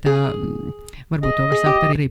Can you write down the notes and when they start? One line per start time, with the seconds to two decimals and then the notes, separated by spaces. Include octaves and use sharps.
0.06 G#4
1.23 G#4 D#5
1.52 G#4
1.66 G4